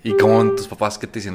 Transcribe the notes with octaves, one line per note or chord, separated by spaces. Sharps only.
G4